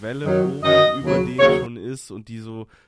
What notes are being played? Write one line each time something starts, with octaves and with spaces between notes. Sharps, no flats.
F#2 D#3 F#3
F#2 D#3 F#3 D#5
D#2 C#3 F#3
D#2 C#3 F#3 C#5